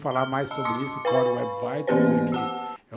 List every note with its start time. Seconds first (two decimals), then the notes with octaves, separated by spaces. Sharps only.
0.11 F6 G7
0.51 D#5 A5 E6
0.65 A5 C6 D6 D#6 C#7
1.05 B4 F5 G#5 B5 C#6
1.87 E3 A#3 B3 G4 B4 C5
2.32 F#5 A5 E6